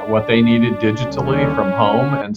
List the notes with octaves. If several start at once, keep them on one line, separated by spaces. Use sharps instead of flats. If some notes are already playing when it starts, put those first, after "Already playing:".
Already playing: D4
D#2 D3 G3 C#4